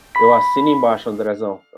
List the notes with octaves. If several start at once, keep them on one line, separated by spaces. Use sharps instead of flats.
B5 B6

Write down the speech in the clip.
Eu assino embaixo, Andrezão.